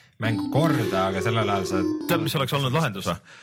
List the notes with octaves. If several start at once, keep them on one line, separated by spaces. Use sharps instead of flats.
C4 D4
C#4 D#4
F#4
F4 G4
F#4 G#4
F4 G4
F#4
D#4 F4
D4 E4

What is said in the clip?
mängu korda, aga sellel ajal sa. tead, mis oleks olnud lahendus või?